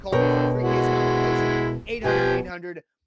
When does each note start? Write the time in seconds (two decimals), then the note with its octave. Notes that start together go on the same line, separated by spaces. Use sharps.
0.12 B2 D3 A#4 C#5 G5
0.62 G#3 E4 F#4
2.04 B2 F3 G4 G#5